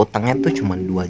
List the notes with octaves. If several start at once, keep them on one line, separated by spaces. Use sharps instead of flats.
C#4 G4
F#3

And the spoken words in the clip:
utangnya tuh cuma 2